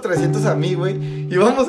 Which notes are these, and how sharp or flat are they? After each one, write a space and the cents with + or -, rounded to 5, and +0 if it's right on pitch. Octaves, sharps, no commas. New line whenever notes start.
D3 +0 G4 -35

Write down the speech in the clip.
300 a mí, güey. Íbamos